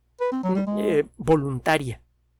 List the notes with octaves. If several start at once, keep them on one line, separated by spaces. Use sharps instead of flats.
B4
C4
F#3
G3
G#3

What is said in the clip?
eh, voluntaria,